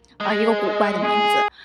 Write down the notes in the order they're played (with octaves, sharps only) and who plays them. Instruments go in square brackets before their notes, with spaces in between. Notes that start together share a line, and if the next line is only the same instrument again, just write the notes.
[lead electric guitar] G#3
[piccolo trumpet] G#4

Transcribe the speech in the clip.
啊，一个古怪的名字。